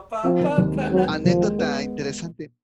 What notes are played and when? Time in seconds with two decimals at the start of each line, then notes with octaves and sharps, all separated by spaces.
0.24 F3 C4
0.41 D#3
0.58 D#2
0.75 G#3
0.91 F#3 C4
1.09 D#3
1.25 D#2 F3
1.42 G#3
1.58 B3